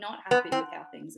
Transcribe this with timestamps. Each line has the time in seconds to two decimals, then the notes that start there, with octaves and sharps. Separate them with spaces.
0.31 B3
0.52 C4